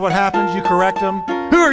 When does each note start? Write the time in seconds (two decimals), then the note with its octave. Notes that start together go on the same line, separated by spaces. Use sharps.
0.10 F#5
0.33 F4 A#4 A5
0.65 A5
0.96 A5
1.28 C#4 F4 A#4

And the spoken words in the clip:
what happens? You correct them. Who are